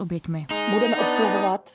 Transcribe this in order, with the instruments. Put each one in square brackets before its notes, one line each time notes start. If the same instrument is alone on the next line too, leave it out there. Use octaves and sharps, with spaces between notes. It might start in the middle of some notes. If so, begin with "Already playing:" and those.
[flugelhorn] G#3 [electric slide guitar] D#4
[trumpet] B3 [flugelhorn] D4 [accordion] D5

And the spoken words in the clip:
oběťmi. Budeme oslovovat